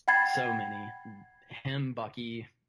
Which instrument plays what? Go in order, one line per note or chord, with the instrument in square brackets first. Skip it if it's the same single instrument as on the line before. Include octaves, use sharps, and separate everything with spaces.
[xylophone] F#5 G5 B5 G#6 A6 C7